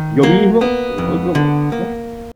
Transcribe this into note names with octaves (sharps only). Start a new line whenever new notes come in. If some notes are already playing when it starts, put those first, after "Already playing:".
Already playing: D#3
F#3 A#3
A#3 B3
F2
D3
A#3